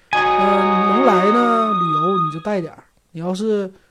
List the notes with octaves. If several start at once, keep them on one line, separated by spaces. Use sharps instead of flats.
F#3 D#4 F#4 G#5 D#6